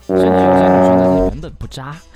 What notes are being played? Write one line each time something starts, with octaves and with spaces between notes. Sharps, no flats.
F#2